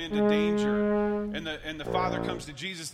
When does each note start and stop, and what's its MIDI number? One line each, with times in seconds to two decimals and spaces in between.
0.12 1.44 56
1.85 2.34 34